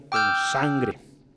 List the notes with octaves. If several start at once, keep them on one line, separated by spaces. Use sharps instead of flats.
G5 D6 E6 F6 G6